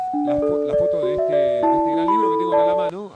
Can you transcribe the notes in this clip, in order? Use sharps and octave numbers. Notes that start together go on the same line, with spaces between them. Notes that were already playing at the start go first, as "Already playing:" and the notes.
Already playing: F#5
D4
D5
A4
D5
F#4
E5
D5
E4 A5
E4
B5
A4
D5 A5